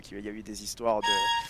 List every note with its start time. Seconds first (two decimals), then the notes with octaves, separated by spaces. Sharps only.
1.03 A#5 G#6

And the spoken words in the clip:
qu'il y a eu des histoires de